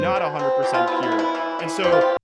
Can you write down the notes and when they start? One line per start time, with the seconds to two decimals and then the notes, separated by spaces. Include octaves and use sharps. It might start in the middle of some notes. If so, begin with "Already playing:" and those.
Already playing: C5
0.16 B2
0.39 C4
0.63 B2 G4
0.74 F4
0.87 B3 E4
1.03 E4
1.12 E3
1.19 E4
1.35 E3
1.59 E3
1.84 C4 G4
1.92 F4
2.01 G4